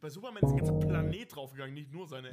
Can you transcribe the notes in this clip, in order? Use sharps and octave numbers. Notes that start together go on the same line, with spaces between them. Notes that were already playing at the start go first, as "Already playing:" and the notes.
B1 C#3
F#1 D#3